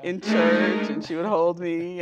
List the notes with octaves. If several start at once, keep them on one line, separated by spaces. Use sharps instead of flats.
G#3 A3 D4 D#4 A#4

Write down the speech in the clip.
in church, and she would hold me.